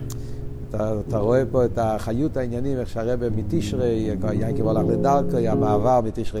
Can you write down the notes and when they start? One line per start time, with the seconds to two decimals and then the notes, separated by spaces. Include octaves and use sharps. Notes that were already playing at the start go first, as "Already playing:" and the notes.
Already playing: A#2 C#3
1.07 A#2 C#3
1.32 F#2 A#2
1.56 F2 G#2
3.29 F2 G#2
3.54 F2 G#2
3.78 F2
4.04 F#2
4.23 A#2
4.36 C3
4.50 C#3
4.64 D#3
4.77 C#3 F3
5.52 A#2 C#3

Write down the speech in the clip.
אתה, אתה רואה פה את החיות העניינים, איך שהרבא מתשרי, ינקב הלך לדרכו, המעבר מתשרי